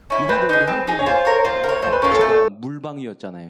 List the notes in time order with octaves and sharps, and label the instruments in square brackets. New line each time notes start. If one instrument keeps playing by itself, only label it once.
[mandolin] C#4 E4
[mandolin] C4 [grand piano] B4
[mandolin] D#4 G#4
C4
D#4 G#4
[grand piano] C#5
[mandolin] F4 [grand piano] C5
[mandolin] A#4 C#5
[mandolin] F4 [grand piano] C5
[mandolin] A#4
C#5
[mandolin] A3 [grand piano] C5
[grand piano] B4
[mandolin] C#4 F4 [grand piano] A#4
[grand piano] A4
[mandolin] A3